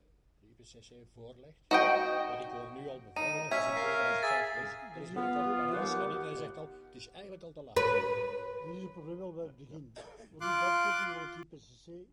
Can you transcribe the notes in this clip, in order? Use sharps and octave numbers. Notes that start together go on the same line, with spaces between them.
F#4 D#5 G5
D#4 D#7
C#4 E5 G#6 B6
A#4 F5
G#4 E5 A6
B3 F4
D#2 G4 F#5
B4
F4 C6 D6 F#6